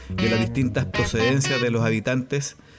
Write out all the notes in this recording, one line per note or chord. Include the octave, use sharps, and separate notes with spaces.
F#2
F#3
G#2
A#2
G#2
F#2
F2 G#3
F#2
C4
A#2
C#3 F#4
C3
D#3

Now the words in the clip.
y a las distintas procedencias de los habitantes.